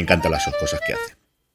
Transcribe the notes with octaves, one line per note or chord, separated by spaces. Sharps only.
A5
A#5
G5
D5
E5
A#4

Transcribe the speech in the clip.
encantan las cosas que hace.